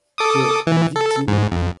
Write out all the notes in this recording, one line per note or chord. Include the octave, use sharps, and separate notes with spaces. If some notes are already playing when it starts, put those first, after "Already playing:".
A4 D6 D#6
E3
A4
G#2
F2